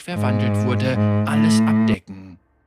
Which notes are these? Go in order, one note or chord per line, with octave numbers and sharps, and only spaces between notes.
G#2
G#2
A2